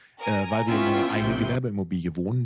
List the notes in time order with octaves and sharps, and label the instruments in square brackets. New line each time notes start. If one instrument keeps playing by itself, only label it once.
[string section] A#4 G#5 A#5
B3 C#4 E4 F4 E5 G5
A#1 C3 G6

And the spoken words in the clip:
äh, weil wir in einer eigenen Gewerbeimmobilie wohnen.